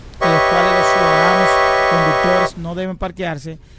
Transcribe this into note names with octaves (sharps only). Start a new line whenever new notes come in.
G4 B4 C#5 D#5 E5 C#6